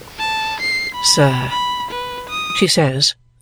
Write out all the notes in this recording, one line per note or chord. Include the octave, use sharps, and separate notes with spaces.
A5
C7
B5
B5
B4
D#6